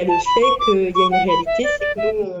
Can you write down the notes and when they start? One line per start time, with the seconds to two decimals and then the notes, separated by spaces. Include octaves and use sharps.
0.09 A5
0.26 B5
0.42 C#6
0.60 D6
0.95 C#6
1.11 F#5
1.28 B5
1.46 E5
1.63 D5
1.80 D5
1.97 E5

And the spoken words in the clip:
a le fait qu'il y a une réalité, c'est que nous, on